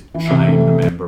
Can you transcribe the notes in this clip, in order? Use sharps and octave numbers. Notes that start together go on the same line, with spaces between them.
E3
C3
A3